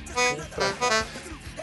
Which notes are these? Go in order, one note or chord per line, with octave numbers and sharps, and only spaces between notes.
B3
G3
B3
A3